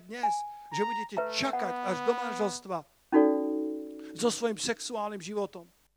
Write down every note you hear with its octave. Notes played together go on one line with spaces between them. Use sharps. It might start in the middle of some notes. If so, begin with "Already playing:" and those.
G#5
A#5
A3 B4 E5 A#5
B3 F#5
C#4 D#4 F#4 A4 D5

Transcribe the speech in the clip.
dnes, že budete čakať až do manželstva so svojím sexuálnym životom.